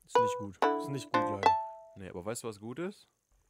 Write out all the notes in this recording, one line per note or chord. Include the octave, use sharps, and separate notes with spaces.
B4
D3 E4
F3 D4 C5
E5 A5